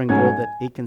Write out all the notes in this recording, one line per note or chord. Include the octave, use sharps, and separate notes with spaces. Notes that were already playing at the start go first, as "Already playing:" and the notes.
G#2 F#3 A3 C#4 G#5 G#6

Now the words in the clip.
and gold that Achan